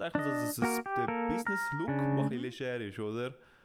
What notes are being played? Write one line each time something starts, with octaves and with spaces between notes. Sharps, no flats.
D4 D#5
A#3 F#4 A#4
G4
A#3 A4 A#4
A#5 F6
C#3 D4